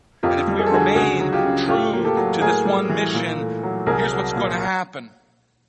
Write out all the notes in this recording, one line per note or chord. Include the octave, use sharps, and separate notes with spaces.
F2 F4 G4
G3
G#4
A4
D3 F#4 G#4
C#2 F#4 G#4
F#3
F4 G4
C#3
A2 F4 G4
A#3
G4 A4
F#3
A2 G#4 A#4
G3
E3
A#2
A3
F#3
C2 G#4 A#4
F#3
A#2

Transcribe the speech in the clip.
And if we remain true to this one mission, here's what's going to happen.